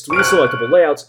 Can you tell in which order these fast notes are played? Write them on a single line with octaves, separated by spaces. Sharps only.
C#6 D7 F6 F#6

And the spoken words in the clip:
three selectable layouts